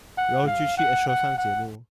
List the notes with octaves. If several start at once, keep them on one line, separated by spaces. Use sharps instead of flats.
F#5
F5
F#5
F#5
F#5